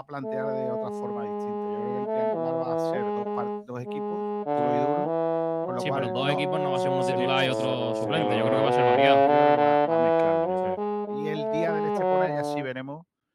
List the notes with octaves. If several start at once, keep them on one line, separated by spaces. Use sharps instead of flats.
A3
G#3
A3
E3
E3
G#3
G#3
G#3
D3
E3
F#3
A2
A2
G#2
A2
B2
C#3
D3
D3
E3
F#3
G#3
G#3
A3
G#3
F#3
D3